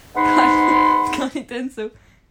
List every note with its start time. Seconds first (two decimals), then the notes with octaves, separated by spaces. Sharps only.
0.16 G#2 B3 D#4 F#5 B5 C6